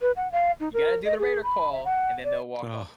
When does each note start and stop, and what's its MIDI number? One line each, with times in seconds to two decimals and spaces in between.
0.01 0.12 71
0.16 0.30 78
0.32 0.52 77
0.60 0.69 63
0.74 0.94 70
1.05 1.14 75
1.19 1.40 68
1.43 1.72 83
1.72 1.81 76
1.85 2.13 78
2.24 2.35 74